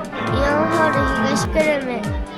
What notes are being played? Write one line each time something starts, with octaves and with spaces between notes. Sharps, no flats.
A2 A3 C4 D5 F5
D#5 G5
A#2 F3 A3